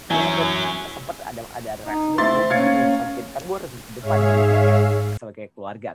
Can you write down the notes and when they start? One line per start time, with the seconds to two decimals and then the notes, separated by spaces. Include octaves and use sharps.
0.10 E3 F#3 C#4 E5 G#5
1.84 D#4
2.18 A3 C4 E4 C6 A6
2.50 A#3 C#4 F5 G#6 C#7
4.00 G#2 G#4 C#5 E5 F5